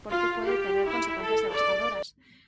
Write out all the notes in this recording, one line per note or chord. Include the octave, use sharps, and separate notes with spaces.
F4
G4
E4
A4
D5